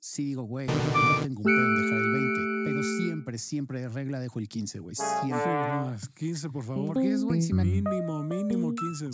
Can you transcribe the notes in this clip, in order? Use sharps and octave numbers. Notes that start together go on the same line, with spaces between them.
B2 D3 D#3
D6
A3 G4 E6 F#6 C#7 D7
C#3 G3 A3 C#4 G#4
D3
G3
C4
E3
F#2
D#5
D5
A#3
E6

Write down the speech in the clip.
Sí digo, güey, no tengo un pedo en dejar el 20, pero siempre, siempre de regla dejo el 15, güey. Siempre. Sí, no, es 15, por favor. Porque es, güey, si me. Mínimo, mínimo 15.